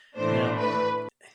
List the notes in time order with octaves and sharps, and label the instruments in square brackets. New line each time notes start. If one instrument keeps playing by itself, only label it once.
[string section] A2 E3 A3 D4 C5
B4